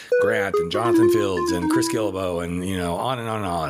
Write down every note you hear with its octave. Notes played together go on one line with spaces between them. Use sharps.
B4
G#4
F#4
F4
E4
F4
F4
E4
D#4
E4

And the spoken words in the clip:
Grant and Jonathan Fields and Chris Guillebeau and you know on and on and on,